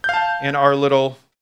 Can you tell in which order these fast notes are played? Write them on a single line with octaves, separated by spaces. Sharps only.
G6 F5 A5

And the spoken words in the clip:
in our little